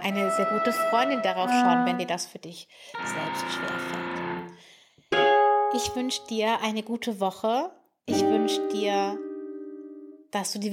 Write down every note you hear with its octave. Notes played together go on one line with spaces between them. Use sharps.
E5
B3
F2 A#4
G#4 C#5 F5 F#5
D4 D#4 G4